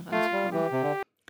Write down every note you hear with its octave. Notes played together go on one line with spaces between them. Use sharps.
A3 F4
G3
E3 G4
C3
D3